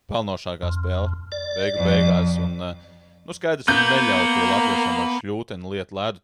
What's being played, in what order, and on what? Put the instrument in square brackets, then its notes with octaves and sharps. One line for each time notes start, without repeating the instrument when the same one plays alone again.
[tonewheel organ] F2
D5
[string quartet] F2
[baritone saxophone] A#3 [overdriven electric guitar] B3 [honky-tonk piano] G6